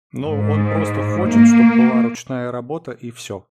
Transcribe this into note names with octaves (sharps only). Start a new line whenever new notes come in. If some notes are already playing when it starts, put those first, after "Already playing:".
G#2
A#3